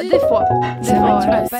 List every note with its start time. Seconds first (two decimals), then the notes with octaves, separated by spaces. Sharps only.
0.13 C#5
0.23 D#5
0.31 E5
0.40 F#5
0.50 B2 G#5
0.89 C#2 F#5
0.97 G#5
1.06 F#5
1.28 E5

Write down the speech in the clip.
si. Des fois. Des C'est vrai fois, que tu ouais. l'as Ah,